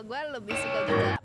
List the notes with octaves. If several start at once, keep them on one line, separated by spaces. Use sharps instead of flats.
D#4 C#5 E7
A1 G2 F#4 A#4 C#5